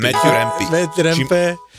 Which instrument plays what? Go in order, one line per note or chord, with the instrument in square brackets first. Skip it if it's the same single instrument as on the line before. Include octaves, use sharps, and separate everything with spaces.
[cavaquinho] G#4 B4 E5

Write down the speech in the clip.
Matthew Rampy. Matt Rempe